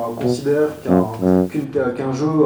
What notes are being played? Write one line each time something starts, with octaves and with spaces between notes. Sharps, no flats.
B2
F#2
F#2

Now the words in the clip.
considèrent qu'un jeu